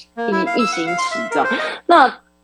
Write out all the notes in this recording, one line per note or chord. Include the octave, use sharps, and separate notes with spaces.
A#3
E4
F5
E6
F#5
F5
C6
E5
A#4
C5
D#5